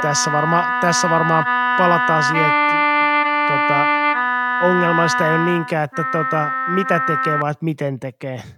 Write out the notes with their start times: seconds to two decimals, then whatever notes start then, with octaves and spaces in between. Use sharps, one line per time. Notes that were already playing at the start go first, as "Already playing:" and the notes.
Already playing: B3
1.44 B3
2.34 D4
3.24 D4
4.14 B3
5.94 C4
6.84 C4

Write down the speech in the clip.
Tässä, varma, tässä varmaan palataan siihen, että tota, ongelmallista ei ole niinkään, että tota, mitä tekee, vaan että miten tekee.